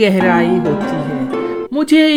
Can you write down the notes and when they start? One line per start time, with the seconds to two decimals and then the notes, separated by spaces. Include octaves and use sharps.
0.20 A#3 F4 G5 G#5
0.65 G3 G#3
0.81 B3 C4 C#5 D5 F#5 G5
1.33 F4 A4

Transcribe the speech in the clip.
گہرائی ہوتی ہے۔ مجھے